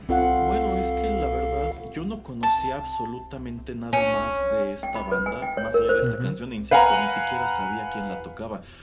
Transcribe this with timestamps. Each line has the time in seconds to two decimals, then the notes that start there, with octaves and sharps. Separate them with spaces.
0.09 C2 C4 F4 A4 F5 F#5
2.43 A5
3.93 C#4
4.83 G5
4.95 B5
5.12 B4
5.26 G#5
5.42 G5
5.57 C#5
5.74 A#4
5.89 C5
6.71 B4 F5 F#5 G#5 A#5